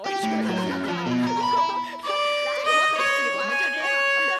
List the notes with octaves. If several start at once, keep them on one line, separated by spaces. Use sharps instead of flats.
G4
A2
F#3
F#2
F3
B2
A#4
B5
E4
D5
D#5
C#5
G#5
C#5